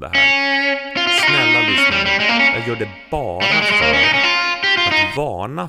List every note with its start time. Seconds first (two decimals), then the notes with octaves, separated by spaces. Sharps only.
0.15 C#4
0.97 F4
1.07 F4
1.18 G4
1.23 D#4
1.28 F4
1.38 D#4
1.68 C4
1.78 C#4
1.92 G3
2.06 G3
2.20 G#3
2.29 A#3
2.39 C#4
3.42 G3
3.51 G#3
3.62 G#3
3.68 G3
3.72 G#3
3.82 A#3
3.93 C#4
4.03 D#4
4.14 C#4
4.23 F4
4.64 G4
4.77 F4
4.91 D#4